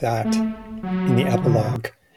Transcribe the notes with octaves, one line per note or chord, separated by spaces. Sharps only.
A3
F#3
D3
B2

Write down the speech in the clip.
that in the epilogue